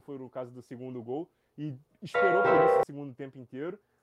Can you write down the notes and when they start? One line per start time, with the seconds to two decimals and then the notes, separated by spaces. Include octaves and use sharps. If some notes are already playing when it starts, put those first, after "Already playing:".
2.14 B4 C#5 F5 B5 F6 A#6
2.44 G4 A#4 C5 C#5 E5